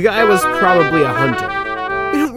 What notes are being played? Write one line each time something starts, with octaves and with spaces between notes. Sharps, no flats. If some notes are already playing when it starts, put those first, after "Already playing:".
B2 E4
F#4
B2 D#4
E4
B2 F#4
G4
B2 G4
D#4
A2 E4
F#4
A2
G4
A2 G4
F#4
A2 G4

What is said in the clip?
guy was probably a hunter. We don't